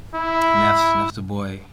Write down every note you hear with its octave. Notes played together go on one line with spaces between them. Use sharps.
E4